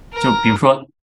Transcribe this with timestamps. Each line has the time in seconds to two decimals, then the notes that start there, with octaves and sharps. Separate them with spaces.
0.13 A#4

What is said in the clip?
就比如说